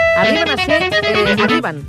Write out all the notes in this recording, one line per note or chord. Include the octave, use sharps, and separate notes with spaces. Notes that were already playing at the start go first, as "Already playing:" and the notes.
Already playing: E5
A3
G#4
G#4
F#4
E4 D#5
F#4
G#4 D#5
G#4 E5
F#4 G#4
G#3 B4
A3 G#4
B4
B3 A4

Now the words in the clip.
arriben a ser eh, arriben